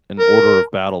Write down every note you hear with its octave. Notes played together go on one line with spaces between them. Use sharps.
A#4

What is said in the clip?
an order of battle,